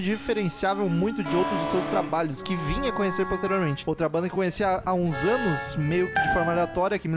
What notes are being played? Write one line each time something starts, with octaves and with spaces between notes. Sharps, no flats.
C#4
D3 E4
F#3 C#4
C#4 A4
A4
E4 G5